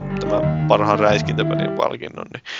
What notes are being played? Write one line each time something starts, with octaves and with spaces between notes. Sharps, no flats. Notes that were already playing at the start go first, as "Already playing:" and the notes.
Already playing: G1
G3
D#4
D#2
D#3
D#3
A3
D#2
D#2
E4
G3